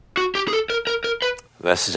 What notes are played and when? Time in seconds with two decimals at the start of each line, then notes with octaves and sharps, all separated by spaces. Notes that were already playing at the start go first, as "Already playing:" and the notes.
0.17 F#4
0.35 G4
0.48 G#4
0.53 A4
0.70 A#4
0.87 A#4
1.04 A#4
1.22 B4